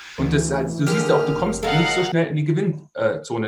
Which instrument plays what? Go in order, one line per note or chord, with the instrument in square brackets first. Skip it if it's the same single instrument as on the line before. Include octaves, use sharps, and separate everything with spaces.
[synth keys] D2 [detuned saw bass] E3
[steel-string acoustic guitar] D#2 G#4 [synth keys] D3 G4 F6
[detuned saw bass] F1
[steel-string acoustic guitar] F#3 G#3 [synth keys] A4 A#4 D#5 [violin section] F5 F#5